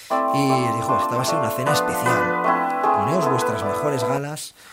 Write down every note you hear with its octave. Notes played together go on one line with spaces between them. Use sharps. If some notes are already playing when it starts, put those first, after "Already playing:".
A3 C4 E4 D5
A3 C4 E4 D5
A3 D4 F4 C5
D5
C5
A3 D4 F4
F3 B3 D4 F4 B4
F3 B3 D4 F4 B4
A3 C4 E4
A3 C4 E4 G#4
B3 E4 A4
B4
B3 E4 D5
B3 E4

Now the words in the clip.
y dijo, esta va a ser una cena especial. Poneos vuestras mejores galas,